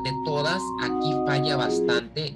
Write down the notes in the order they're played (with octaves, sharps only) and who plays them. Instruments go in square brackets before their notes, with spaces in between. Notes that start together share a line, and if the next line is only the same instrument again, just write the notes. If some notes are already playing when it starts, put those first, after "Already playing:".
Already playing: [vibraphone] C4 F#4 A#5
C6
C6
C6
C#6
C4 D#4 F#4 D#6
F#5
D#5
D#5
F#3 C4 F4 G#4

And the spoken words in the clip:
De todas, aquí falla bastante.